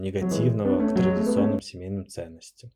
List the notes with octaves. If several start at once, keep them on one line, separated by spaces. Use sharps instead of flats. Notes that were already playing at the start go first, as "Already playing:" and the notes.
F#3
E3 G#3
B3 D4
A3 C#4
F#3
G#3
A3
B3
A3 C#4